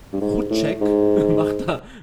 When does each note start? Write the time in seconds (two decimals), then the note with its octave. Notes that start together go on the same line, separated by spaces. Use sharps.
0.13 G2
0.21 G#2
0.50 A2
0.81 G#2